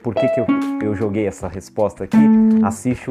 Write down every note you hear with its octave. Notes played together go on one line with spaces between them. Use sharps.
E5
C#4
A3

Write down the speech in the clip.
por que, que eu, eu joguei essa resposta aqui? Assiste